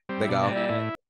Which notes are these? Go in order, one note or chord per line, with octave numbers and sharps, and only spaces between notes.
G3 C4
E4
B2 D4
D4
G3
E4
A2 E4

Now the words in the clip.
Legal, É,